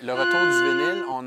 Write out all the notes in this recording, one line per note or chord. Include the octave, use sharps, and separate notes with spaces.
F4 F#6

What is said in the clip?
le retour du vinyle, on